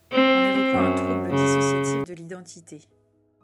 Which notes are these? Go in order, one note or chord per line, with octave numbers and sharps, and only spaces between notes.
C4
F#2
C#3